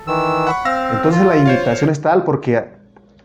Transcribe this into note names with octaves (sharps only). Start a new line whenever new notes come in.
D#3 E3 E6
F#5 B5 C#6
C4 F5 E6 A#6
F4
C5 C#5 F5